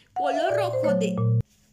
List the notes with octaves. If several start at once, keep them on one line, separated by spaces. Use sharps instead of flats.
F#5
F5
E5
D#5
A#2 D5
C5
F#3 A3 C#5
A#2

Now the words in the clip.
Color rojo, de